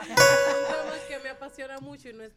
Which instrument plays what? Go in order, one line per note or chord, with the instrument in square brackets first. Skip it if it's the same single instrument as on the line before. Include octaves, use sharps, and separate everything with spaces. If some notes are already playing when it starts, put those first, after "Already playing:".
[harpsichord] B4 C#5